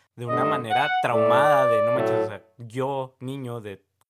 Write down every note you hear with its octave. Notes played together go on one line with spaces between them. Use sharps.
G2 D3 A3 D#5
F#5
A2 A3 D5
A2 F#3 A3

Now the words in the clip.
de una manera traumada de, no manches, o sea, yo, niño de